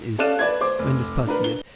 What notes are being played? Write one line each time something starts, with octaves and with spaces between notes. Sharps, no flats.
C#4 A4 D5 F5 F#6 E7
B4 D5 G#6
C5 D6
F1
D4 A#4 B4
G7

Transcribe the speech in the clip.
ist wenn das passiert.